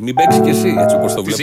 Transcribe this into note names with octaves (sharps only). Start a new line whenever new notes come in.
G5
A2 F#3 E5 F#5
D#5 F5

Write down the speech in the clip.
Μην παίξει κι εσύ έτσι όπως το Τη βλέπω.